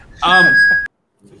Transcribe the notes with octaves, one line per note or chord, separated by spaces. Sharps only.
G#6